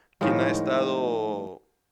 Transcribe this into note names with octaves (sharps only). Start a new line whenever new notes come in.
A2 D#3 F3 G#3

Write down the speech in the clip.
quien ha estado